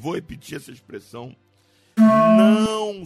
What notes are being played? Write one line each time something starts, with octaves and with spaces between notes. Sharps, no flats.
A3